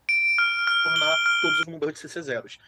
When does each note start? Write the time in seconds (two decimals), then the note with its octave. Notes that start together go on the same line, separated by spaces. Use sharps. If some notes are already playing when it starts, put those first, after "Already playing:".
0.09 D7
0.38 F6
0.67 F6
0.96 G7
1.26 F6